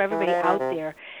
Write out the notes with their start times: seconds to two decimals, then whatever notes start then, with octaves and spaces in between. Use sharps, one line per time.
0.11 E3
0.27 F3
0.43 E3
0.60 C3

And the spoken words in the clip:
everybody out there,